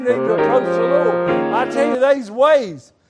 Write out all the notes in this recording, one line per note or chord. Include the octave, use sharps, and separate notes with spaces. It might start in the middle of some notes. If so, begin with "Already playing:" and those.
Already playing: A#3 C#4
A#2
C3
F3
D#3 G#3 C#4 G4 A#4 D#5
F3
D#3 A#3 C#4 F4 G#4
A#3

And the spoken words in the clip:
need to approach the Lord. I tell you, these ways